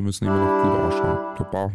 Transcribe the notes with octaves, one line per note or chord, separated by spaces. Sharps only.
G3 D4 E4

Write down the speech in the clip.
müssen immer noch gut ausschauen. Der Bauch